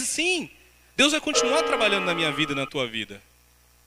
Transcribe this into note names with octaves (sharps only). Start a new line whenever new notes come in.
D3 C#4 A#4 C5 D#5 D#6 E6